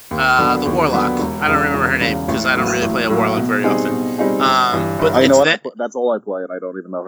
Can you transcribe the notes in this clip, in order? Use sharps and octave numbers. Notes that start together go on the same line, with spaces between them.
D#2
D3 F#3 B3
D#2
D3 F#3 B3
E1
E2 C#3
E1
E2 C#3
A1
A2 F#3 A#3
A1
A2 F#3 A#3
B2
G3 C4 D#4 G#4
B2
G3 C4 D#4 G#4
G1
G2 E3
G1